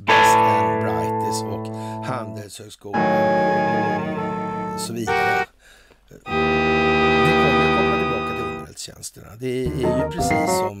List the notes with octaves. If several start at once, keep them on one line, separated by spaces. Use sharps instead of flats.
A2 A4 B4 C#5 D5 G#5
A2 D#3 F#3 G#5
A4
F#4 G4 A#4 F#5
D#2 E3 G4 D#6
D#2 D3 D#3
F#3 C4 A4 D#5
A#4
G#1 E2 C3 B3 F5
F#1 F2 G#2 D#3 B6 C7
F#3